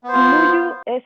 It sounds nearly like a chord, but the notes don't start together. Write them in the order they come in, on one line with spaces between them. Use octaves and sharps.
B3 C5 F4